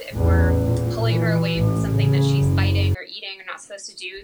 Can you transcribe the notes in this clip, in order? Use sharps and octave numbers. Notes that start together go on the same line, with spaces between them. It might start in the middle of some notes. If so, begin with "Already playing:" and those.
A1 E2
A#2
E3
A1 A2
C#3
F#1